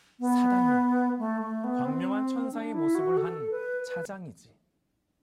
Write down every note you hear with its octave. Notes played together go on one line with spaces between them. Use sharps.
B3
A3
A3
B3
C4
D4
E4
F#4
A4
B4
B4